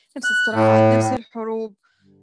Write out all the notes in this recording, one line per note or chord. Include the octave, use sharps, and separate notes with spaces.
F#6
A2